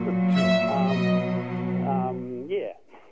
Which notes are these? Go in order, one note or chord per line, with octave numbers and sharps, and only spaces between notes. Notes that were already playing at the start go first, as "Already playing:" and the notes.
Already playing: A#2 F#3
E5
B2 F#3 D#5